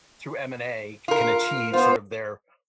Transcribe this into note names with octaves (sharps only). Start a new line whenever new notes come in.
F4 A#4
B3 F4 C5